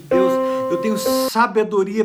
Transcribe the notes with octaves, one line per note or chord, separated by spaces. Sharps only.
C4
C4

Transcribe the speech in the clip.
Deus. Eu tenho sabedoria